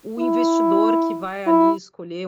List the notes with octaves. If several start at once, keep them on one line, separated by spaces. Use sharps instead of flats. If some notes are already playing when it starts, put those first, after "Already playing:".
E4
E4